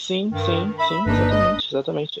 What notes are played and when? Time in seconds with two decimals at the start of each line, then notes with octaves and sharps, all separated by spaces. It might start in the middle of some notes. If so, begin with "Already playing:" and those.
0.31 G2 D#3
0.79 E5 B5
1.06 G1 A#3 D4 D#4 B4
1.31 D#5